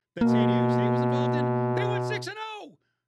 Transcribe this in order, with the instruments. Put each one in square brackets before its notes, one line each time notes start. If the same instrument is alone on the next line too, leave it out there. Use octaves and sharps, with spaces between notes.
[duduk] B2 [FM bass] A#3